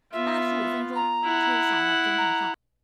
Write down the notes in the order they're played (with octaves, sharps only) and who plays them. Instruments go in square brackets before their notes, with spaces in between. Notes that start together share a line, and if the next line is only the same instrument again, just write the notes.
[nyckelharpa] B3 F4 [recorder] E5
[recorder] A#5
[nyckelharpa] E4 F#5
[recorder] A#5